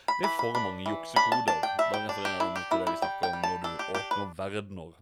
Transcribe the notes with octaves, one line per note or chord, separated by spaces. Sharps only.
B5
E3 B5
B5
D4 B5
E3
D4 B5
A5
D4 A5
G5
G3 E5
G5
D4
G4
D4 E4
G4
G3 E4
E4
G3 G5
G5
G3
A5
D4 A4
G4
D4 G4
B4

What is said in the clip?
ved for mange juksekoder. Da refererer han jo til det vi snakker om når du åpner verdener.